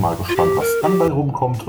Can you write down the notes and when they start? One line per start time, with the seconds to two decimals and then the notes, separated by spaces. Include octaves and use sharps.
0.29 F4
0.36 G4
0.60 A#4
0.83 G4